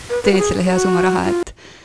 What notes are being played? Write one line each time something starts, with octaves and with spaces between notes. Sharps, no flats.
B4
B4
F#4
G#4
F#4
F4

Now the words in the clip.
teenid selle hea summa raha, et,